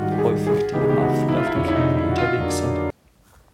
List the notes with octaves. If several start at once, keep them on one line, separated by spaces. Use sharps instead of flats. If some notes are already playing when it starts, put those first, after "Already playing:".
Already playing: G#2 D#3 G3 F4 F#4
G4
G#4
G#4
C#3 E3 G#3 B3 D#4 G4
G#4
G4
F#4
E4
F4
E4
F2 D3 F3 C#4
E4
D#4
E4
F#4
F4
F2 D3 F#3 A#3 D4